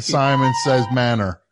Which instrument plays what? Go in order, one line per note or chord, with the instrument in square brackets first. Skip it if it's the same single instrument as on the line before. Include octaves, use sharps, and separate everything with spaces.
[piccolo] B5
A#5
G5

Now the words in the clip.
Simon Says Manor.